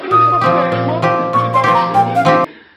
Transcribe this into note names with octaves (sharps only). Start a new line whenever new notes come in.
A#2 D#6
F3 C4 G4
A#2
F3 C4 G4
A#2 C#6
C6
F3 C4 G4 C6
A#5
A#2 G5
F5
F3 C4 G4